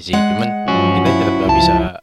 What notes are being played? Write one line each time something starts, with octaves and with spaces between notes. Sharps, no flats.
G#3 F#5
G2 F3 F#3 C#4 F#4
E4
C#2 F3 A5